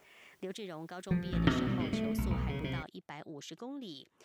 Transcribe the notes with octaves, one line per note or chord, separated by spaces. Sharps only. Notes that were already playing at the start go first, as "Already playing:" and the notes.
F3
A1
B2
G3
G2
A3
B1
B1
C#3
C3